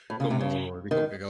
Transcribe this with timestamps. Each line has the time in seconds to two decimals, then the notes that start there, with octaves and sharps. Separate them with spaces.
0.10 A2
0.20 C#3
0.30 C3
0.40 C#3
0.91 D#3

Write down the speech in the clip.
como dijo